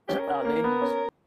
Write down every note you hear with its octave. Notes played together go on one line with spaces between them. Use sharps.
C#4 G4
A#4
C#4
A#3
B3
C#4